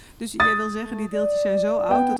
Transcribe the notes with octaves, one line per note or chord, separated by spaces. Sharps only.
D#6 A6
A3
D5
B3 G5